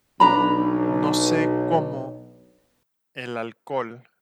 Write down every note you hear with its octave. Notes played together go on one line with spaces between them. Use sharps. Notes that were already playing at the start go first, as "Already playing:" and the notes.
B1 D4 A#5 B5